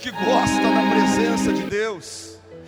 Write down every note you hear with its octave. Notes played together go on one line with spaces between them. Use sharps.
G3 G#3 C4 D#4 G#5 A#5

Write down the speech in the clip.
que gosta da presença de Deus,